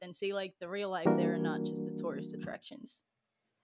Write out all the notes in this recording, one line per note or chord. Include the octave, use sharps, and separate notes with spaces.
E3 G3 A#3 D4 F#4 A#4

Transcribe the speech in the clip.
and see like the real life there and not just the tourist attractions.